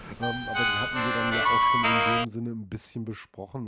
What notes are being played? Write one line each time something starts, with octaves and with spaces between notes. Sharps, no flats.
G5
G#3 F#5
C4 D4
A3 D4
B5 C#6
A#3 D#4 E4